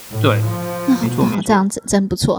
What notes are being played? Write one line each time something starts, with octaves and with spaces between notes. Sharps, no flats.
A2
F3
B2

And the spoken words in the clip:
对，那没错没错，这样子真不错。